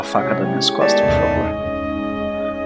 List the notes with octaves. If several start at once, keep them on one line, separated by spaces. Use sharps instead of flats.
C3 F#3
G4
D#3 A3 B3 D5